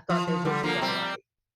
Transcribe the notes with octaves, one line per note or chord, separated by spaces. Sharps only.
F3
F3
D3 G3
F3 A#3
G3 C4